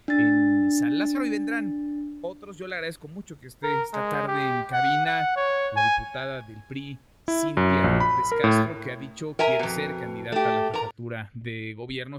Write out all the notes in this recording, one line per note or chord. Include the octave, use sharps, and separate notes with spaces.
D4 A6
A#4
G#3
G4
F#5
F#5
C#5
G#5
E4
F#2
A#1
B5
A#4
A2
A#4 E5 G#5 A#5
F2 B2
A3 G4
A#4 A#5